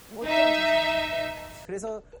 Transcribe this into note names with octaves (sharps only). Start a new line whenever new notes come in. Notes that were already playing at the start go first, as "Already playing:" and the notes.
D#4 E5